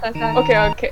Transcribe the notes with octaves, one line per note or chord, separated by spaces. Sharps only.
D#3 A#5